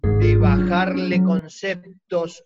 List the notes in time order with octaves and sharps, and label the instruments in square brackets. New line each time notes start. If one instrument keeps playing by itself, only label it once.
[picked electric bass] G#1 G#2 [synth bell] G#4
[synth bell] F4
F#3
C#4
C#4
C#4
F#3